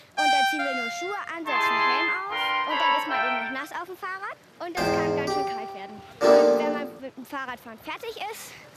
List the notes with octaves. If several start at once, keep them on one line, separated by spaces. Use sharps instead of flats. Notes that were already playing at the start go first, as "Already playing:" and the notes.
G5
F5
D#4 E4 G4 G#4 A5 C6
D4 F4 A#4 B4 G5 C6
D4 A4 C5 C#5 A#5 B5
D#4 F4 A4 E5 G5
E2 G#2 F3 C5 G5
G4
A#2 D3 F3 G3 A#3 B3